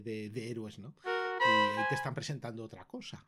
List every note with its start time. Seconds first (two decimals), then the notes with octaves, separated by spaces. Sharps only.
1.06 F#4 A#4
1.40 C5 B5
1.77 G#5